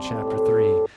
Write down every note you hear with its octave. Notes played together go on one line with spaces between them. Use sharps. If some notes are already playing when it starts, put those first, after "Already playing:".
Already playing: C3 G3 C4 A5
A2
A2